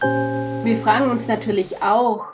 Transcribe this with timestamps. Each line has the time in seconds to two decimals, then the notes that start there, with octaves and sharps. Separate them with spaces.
0.01 A#2 C#4 G4 C5 G#5 G6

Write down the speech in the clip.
Wir fragen uns natürlich auch,